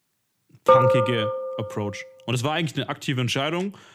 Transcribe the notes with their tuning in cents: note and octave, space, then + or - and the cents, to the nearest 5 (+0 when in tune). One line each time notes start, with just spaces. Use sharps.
C5 +0 A#5 -20 D6 +35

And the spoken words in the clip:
punkige Approach. Und es war eigentlich eine aktive Entscheidung.